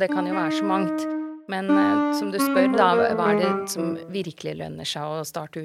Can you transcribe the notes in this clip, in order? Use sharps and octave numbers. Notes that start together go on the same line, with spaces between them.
D4
D#4
D4
C#4
C4
A#3
A#3
A3
G#3
G3
E3